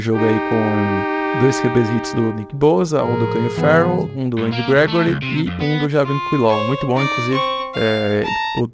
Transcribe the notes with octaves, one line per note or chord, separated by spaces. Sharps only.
D#4 G4
A2 F3 G#4 A#4
G#2 C#3 E3 B3
G#2
A#3
C#2
A3
C#2
C3
F2
B3
F4
C5 C#5
D#4 D5
C4 C#6
F5
A5 A#5